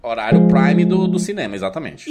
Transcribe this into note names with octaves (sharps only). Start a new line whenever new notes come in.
F3 G#3